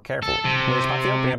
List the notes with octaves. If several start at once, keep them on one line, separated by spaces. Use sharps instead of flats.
A4
C3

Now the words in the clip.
careful. Muy despacio, primera